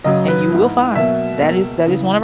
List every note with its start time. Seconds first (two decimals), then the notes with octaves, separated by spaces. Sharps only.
0.04 F#2 C#3 F#3 D#5
0.28 B4
0.50 G#2 E3 B3 E4
0.95 B2 F#3 A#3 E5
1.40 C#2 B2 A#3
1.86 C#3 E3 B3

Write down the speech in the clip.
and you will find. That is that is one of